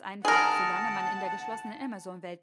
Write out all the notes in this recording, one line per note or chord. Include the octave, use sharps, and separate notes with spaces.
G#4 A#4 F#5 A5